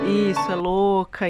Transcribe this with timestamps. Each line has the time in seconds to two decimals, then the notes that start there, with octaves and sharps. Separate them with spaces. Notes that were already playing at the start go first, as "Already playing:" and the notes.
Already playing: D3 A3 C#4 B4 D5
0.36 A5 C#6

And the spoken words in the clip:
Isso, é louca.